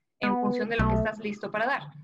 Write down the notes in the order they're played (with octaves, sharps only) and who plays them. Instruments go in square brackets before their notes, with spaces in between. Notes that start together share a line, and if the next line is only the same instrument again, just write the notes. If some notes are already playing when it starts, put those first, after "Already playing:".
[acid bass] B3
[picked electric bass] B1 [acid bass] A3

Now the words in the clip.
en función de lo que estás listo para dar.